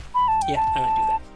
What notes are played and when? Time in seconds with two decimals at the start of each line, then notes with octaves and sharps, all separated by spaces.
0.15 B5
0.28 A5
0.42 G5
0.56 A5